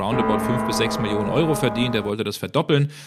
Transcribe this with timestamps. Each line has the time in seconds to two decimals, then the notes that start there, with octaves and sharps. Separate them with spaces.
0.12 C#2 A2 C3 D#3 E3
1.21 G3 G#3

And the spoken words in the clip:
roundabout fünf bis sechs Millionen Euro verdient. Er wollte das verdoppeln